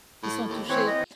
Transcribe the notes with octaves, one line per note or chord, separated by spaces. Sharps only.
A2
D#2
E3 C4 C#5
D#5